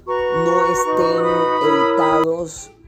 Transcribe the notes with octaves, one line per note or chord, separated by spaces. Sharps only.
F#4 B4 A#5 C#6
D#4 F#4 B4
E6
B5 D#6
E4 A#4 C#5
B5 D#6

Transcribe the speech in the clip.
no estén editados